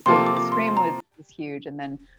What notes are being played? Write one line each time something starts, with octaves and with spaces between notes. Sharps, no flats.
C3 F3 A#3 F4 A4 C6
D6
D6
D6
C6
C6
A#5